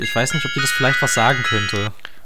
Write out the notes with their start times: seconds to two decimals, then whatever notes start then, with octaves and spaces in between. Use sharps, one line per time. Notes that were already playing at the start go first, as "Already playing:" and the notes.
0.02 G#6 C7 F7
0.30 F6 G#6 C#7 F#7
0.58 D#6 F#6 A#6 D#7
0.87 D#6 F#6 B6
1.15 G#6 C7 F7
1.44 E6 G#6 B6 D#7 F#7